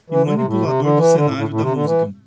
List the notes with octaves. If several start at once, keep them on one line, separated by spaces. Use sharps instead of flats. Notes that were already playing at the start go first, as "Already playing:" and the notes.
E3
D3
C3
A2
C3
D3
E3
D3
A2
A2
A2
C3
D3
E3